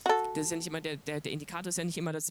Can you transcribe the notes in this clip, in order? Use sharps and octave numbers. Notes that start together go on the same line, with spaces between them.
F#4 A4